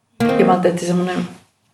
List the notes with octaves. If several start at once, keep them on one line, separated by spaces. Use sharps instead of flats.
D#3 A#3 C4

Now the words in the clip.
Ja mä ajattelin, että semmoinen,